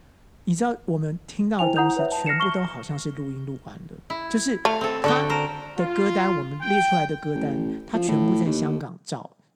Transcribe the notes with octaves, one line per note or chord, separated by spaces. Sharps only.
E4 C5 G5 G#5 F7
E4 F#5 A#5 D#6 G6 F7
B4 C#5 E5
A5
F6 A#6 C7 C#7 E7
C#6 F6 G7
E4
A3 F5
C4 A4
D3 D4 F#4 G5
A#4 C5
F4
G5
A1
F3
A2
D#2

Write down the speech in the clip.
你知道我们听到的东西全部都好像是录音录完的，就是他的歌单，我们列出来的歌单，他全部在香港找